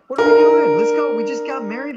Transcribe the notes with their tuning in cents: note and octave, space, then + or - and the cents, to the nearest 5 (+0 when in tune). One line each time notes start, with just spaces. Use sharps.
D4 +25 A#4 +0